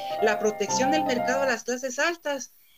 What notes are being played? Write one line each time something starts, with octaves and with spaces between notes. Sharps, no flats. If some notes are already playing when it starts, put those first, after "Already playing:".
Already playing: C3 D5 G5
D#5
F5
C3 G3 C4 A5
G5
G5
D#5
F5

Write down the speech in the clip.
la protección del mercado a las clases altas.